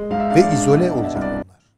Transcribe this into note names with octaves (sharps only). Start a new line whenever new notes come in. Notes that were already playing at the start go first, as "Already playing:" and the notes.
Already playing: G#3
G#2 F5
E5
D4 F5
D5
D4
B2 E5
B2
E5
C2
D5